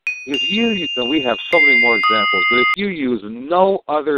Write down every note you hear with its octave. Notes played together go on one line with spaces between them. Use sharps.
D#7
F7
C7
D#6